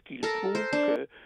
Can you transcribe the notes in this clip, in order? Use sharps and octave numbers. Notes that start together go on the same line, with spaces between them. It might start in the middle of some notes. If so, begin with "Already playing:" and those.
A4 A#4
C5
D4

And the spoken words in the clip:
qu'il faut que